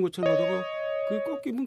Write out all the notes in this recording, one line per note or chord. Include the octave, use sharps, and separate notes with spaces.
C#5 D#5